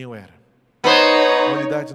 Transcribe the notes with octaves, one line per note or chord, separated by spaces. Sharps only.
B3 D#4 C5 C#5